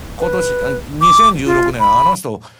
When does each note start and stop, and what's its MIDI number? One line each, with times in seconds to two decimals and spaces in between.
0.19 0.77 71
1.01 1.29 86
1.46 1.68 65
1.80 2.10 83